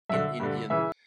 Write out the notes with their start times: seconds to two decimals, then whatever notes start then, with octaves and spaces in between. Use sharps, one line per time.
0.09 F#2 D3 E5
0.40 G2 D3
0.70 C#3 E3 E5